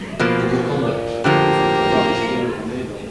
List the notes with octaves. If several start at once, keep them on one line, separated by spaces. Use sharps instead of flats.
B2 F3 A#3
A#2
A2 D3 F3 A#3 G4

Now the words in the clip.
et de conduct. Savoir